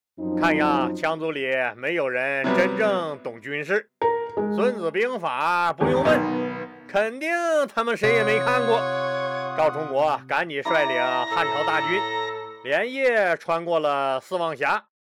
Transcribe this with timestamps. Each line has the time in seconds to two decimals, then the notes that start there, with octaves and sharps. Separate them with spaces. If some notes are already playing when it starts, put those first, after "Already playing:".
0.19 F#2 F3 C4 D#4
2.44 C3 F#3 G3 B3
4.02 A#4
4.37 G#3
5.80 G#1 E2 G4
6.05 B1 D#3 B3
8.03 C3 F4 C#5 F#5 D#6
10.65 E4 D5 A#5
11.32 A2 A4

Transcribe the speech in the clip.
看样羌族里没有人真正懂军事，《孙子兵法》不用问，肯定他们谁也没看过。”赵充国赶紧率领汉朝大军，连夜穿过了四望峡，